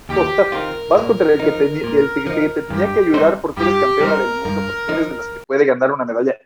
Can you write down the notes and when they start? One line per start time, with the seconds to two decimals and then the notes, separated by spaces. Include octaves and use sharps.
0.09 D#2 G4
0.52 D#3 C4 F4 A#4
0.97 A#2
1.40 F3 D#4
1.84 A#2
2.27 F3 D#4
2.70 G2 G4
3.14 G3 C4 D#4 C5
3.57 G2 G4
4.01 G3 C4 D#4 A#4 C5
4.45 G2
4.89 F3 D#4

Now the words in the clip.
O sea, vas contra el que te, el, te, te, te, tenía que ayudar porque eres campeona del mundo, porque eres de las que puede ganar una medalla.